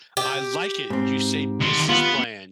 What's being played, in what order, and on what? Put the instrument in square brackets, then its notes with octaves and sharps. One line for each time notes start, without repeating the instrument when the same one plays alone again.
[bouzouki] G4
[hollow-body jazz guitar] G#2 C4
[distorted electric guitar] D#3 C6
[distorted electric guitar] B3 [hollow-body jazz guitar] F4